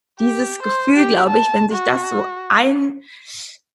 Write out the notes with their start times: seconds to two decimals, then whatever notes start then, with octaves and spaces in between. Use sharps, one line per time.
0.20 G4
0.63 C5
0.97 G4
1.27 A5
1.71 F#4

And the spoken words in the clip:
dieses Gefühl, glaube ich, wenn sich das so einbrennt,